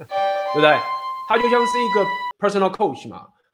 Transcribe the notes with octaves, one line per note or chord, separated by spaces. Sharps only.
D5 G5
C6
B5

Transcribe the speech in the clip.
对不对？他就像是一个 personal coach 嘛。